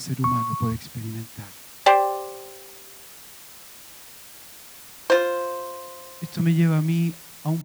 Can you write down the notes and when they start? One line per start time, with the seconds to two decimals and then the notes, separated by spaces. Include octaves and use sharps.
0.24 C#6
1.86 G4 C5 D5
5.10 F4 C5